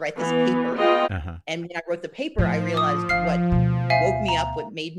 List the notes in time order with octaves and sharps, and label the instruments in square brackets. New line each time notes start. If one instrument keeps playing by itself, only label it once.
[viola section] E3 B3
B3 F4 G#4 D#5 G5
[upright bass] A2 [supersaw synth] F3
[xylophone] D6 D#6
[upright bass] G1 [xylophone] F5 F6 C7
[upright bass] D2 B2
[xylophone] E5 F5 G#5
A#5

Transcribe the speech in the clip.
write this paper. Uh-huh. And when I wrote the paper, I realized what woke me up, what made